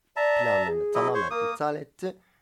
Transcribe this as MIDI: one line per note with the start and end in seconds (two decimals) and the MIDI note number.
0.16 0.42 74
0.16 0.68 76
0.16 0.68 81
0.16 0.68 82
0.44 0.61 74
0.66 1.19 68
0.95 1.08 54
0.95 1.08 64
0.95 1.08 75
1.14 1.28 72
1.14 1.28 73
1.30 1.54 58
1.30 1.50 70
1.30 1.54 87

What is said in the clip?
planlarını tamamen iptal etti